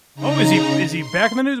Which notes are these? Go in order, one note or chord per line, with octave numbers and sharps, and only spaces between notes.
C#3 D#4 A#5
C6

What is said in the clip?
Oh, is he is he back in the news?